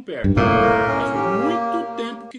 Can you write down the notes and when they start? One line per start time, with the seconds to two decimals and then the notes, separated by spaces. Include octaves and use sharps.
0.24 G2
0.36 A2 A#3
0.62 A#4
0.88 C#4
1.15 G4
1.40 A#3